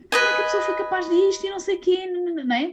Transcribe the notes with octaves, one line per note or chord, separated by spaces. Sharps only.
B4 D#5 G#5